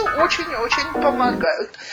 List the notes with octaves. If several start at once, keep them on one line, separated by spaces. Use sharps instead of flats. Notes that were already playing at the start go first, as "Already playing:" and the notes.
D#6 E6 F#6 G#6 A6 C#7
C6 D6 D#6 G6 A#6 C#7
A#5 C6 C#6 F6 F#6 A6
B3 D#4 F4 A#4 D5 F#5
F#3 G#3 C4 D#4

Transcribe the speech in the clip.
очень-очень помогают.